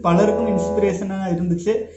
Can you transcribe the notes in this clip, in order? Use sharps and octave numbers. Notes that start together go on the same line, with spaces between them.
E2 E3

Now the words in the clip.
பலருக்கும் இன்ஸ்பிரேஷனாக இருந்துச்சு.